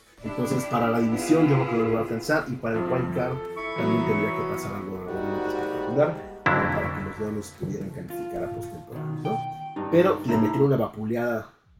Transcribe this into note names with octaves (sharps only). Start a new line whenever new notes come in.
D4 E4 G4
B3 E4 F4 G#4
F2 F3 E5
A4
E4 B5 C#6
E3 F#3 B3
G#2 G3 A#3 D#4 F#4
F2 D3 F#3 A#3 D4 E4
F4
B2 D#3
G5
G2 D#4
A2 E4 A#5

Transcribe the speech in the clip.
Entonces, para la división yo creo que no les va a alcanzar y para el wild card también tendría que pasar algo verdaderamente espectacular como para que los Leones pudieran calificar a postemporada, ¿no? Pero le metieron una vapuleada